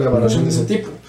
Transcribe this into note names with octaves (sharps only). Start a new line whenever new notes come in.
A2
A3
E3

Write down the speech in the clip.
la evaluación de ese tipo.